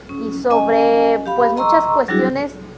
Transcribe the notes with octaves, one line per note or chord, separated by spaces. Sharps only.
C#4
C#4 D#5 G#5
G4 F5 B5
D#5 A#5 C6 C#6 E6
F#3 G3 D4 E4 F#4 G#4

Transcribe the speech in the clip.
y sobre pues muchas cuestiones